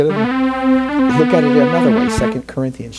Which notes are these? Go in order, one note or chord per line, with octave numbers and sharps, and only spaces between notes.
G3
A3
B3
C4
D4
C4
B3
A3
B3
A3